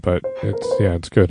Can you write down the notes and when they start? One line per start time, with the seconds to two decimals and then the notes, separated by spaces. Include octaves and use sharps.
0.24 C5
0.53 A#4
0.62 B4
0.71 C5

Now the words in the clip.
But it's yeah, it's good.